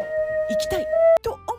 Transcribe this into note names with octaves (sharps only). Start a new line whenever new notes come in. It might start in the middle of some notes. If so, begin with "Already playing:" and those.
Already playing: D#5
E5